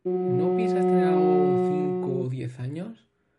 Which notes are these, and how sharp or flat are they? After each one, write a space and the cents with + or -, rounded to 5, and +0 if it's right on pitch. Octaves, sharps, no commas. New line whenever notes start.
F#3 -25